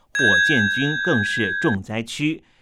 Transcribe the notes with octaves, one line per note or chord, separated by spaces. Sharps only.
G6 G#6